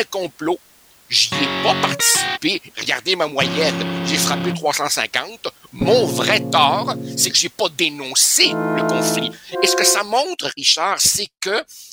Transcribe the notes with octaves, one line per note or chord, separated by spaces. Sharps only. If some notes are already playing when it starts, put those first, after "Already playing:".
C#3 F#3
A#4
F#4 G5
F3 C#4
A#2 C#3 F3
E3 A3 D#4 F4
F4 F#4 C5